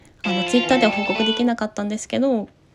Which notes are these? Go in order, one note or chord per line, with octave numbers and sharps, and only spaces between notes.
F3 E4
F4
F3
E3
F3 A4
G3
A4
A4
A3 B4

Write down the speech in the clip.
あのツイッターでは報告できなかったんですけど